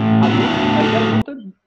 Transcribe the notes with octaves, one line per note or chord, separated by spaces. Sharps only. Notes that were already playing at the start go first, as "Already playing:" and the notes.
Already playing: A2 C#4
B3 F#4
E4
D4 F#4
A2
A2 F#4 A4